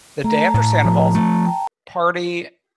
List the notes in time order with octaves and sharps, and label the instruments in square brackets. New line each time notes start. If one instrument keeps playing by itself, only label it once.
[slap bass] A3 [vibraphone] A#5
[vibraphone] A5
A#5
[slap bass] A2 [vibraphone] A5
[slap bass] F3
[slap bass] A3 [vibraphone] A5
[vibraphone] G5